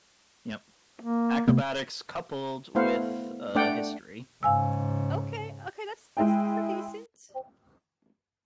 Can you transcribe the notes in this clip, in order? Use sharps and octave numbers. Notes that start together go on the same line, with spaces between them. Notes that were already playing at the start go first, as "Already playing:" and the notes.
A#3
C3 A3 B3
A3 B3 E4 C5 F5 F#5
A3 D4 D5 F#5 G5
G#2 C#3 F5 G#5 E6
G#3 E4 G5